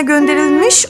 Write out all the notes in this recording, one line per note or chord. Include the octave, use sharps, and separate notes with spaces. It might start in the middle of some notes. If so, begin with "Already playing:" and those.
F#4